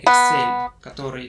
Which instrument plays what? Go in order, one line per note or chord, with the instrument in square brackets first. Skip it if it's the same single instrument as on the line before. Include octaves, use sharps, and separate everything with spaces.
[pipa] B3